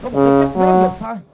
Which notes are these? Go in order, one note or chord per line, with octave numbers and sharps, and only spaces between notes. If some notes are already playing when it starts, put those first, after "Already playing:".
C#3
F#3